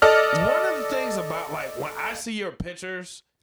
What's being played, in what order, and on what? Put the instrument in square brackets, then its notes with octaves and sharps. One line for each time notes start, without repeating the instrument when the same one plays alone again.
[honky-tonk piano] A4 D5 D#5 F6